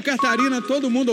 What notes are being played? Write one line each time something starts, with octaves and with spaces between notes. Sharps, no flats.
C#6
F#6
D#6